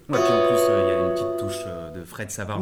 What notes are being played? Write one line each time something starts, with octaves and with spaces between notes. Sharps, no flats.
B3 F4 F#4 C#5 E5 D#6